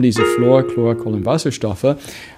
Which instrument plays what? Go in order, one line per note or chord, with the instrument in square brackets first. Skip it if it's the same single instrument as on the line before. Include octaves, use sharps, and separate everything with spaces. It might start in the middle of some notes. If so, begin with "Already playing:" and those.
[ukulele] F4 G#4 A#4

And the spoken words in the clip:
diese Fluor, Chlor, Kohlenwasserstoffe,